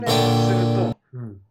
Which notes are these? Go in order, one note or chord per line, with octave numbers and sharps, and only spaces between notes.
A#2 D3 C#5 D5 G5